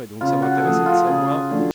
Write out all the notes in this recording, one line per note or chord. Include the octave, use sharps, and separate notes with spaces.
C#3 F4
F#4
A4
F3 A3 G#4
F4
C#3 G#4
F3 A3 D4 F#4